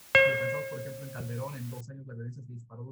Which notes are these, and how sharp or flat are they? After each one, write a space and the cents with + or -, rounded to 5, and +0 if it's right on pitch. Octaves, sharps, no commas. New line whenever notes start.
C5 +45